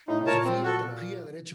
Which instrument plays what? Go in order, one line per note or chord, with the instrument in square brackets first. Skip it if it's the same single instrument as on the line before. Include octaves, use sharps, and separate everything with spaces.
[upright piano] A2 [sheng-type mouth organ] D#4
[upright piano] A2
[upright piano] A#2 [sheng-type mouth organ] A#4 C#5 A5
[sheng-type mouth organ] C4
F#4 A4